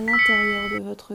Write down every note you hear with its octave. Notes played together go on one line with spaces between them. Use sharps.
B6
E6
C#7